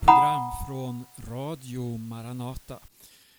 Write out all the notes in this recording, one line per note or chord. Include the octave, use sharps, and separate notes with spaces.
F#5 A#5 B5 D#6